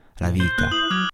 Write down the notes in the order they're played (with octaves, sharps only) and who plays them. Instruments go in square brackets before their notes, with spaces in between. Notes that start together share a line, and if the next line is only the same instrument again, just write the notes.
[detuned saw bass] A2
[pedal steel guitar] C5
[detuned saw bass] A#3 [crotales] F#6
[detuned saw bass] E4 [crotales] D#6 F#7
[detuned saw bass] F#3 [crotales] D6 F6 G#6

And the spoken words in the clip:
la vita